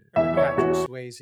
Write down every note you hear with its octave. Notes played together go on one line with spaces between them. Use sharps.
E2 E5
C#5
E2 F#4